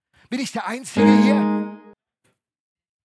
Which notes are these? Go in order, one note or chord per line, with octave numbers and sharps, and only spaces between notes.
G#3 A#3 D#4